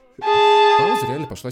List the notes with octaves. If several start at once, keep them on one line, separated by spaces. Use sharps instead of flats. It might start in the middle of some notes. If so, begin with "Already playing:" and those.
G#4 A5